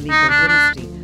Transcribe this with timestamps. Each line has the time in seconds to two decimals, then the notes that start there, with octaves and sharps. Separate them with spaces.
0.10 D#4
0.29 D4
0.48 D4